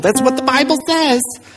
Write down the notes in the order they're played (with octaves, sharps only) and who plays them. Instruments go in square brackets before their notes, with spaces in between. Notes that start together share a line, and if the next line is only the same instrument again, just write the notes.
[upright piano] C4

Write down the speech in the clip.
That's what the Bible says.